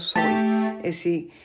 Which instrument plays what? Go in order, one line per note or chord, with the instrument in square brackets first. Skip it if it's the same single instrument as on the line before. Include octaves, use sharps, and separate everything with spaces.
[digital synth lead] A3 [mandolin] G4 A5